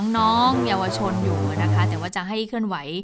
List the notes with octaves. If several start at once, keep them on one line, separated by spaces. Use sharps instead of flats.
F2
F#2
A#2
A2
A2
G2
G#2